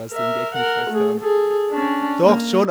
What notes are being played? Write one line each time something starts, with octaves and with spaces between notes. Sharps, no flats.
A#4 E5
A#4 F#5
A3 G#4
G#4 A4
C#4 D4
A#3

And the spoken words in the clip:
hast den Gag nicht verstanden. Doch, schon,